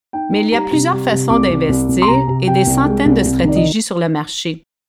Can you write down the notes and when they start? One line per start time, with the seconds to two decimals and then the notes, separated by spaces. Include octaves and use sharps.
0.13 D#4 G5
0.33 D#4
0.52 G3 A#5
0.71 C3
0.91 G3
1.11 C3
1.30 C2 D6
1.50 C2
1.69 C2
1.89 C2
2.02 C6
2.08 C3 A#5
2.28 C3
2.47 C3 G5
2.67 C2
2.86 G#3
3.05 C2
3.25 C2
3.45 D#3 D5
3.56 D#5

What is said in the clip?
Mais il y a plusieurs façons d'investir et des centaines de stratégies sur le marché.